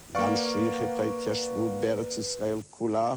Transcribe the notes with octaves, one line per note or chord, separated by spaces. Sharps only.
A#3 B4 D5 F5 F#5 C#6